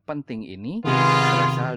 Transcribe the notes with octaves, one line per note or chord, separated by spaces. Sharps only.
C3 D#3 G#3 B3 F4